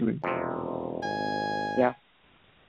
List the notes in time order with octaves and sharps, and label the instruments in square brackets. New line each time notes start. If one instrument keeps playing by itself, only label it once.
[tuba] E1 [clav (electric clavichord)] F2 C3
[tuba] G#1 [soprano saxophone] G#5